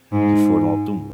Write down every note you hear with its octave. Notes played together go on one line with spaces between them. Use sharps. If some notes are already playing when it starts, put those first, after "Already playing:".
G#2